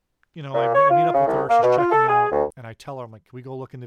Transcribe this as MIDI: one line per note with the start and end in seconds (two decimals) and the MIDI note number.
0.54 0.74 46
0.74 0.89 73
0.90 1.09 65
1.14 1.26 49
1.27 1.42 36
1.49 1.61 58
1.63 1.75 47
1.78 1.91 65
1.92 2.06 69
2.09 2.29 68
2.32 2.43 38